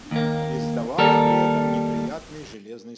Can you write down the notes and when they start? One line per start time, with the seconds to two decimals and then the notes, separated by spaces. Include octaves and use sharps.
0.11 D#2 A#3
0.98 D#2 G3 A4 A#4